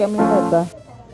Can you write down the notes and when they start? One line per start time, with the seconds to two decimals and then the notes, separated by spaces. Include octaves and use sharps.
0.18 F3 A3 C#4 F4 A4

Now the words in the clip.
camioneta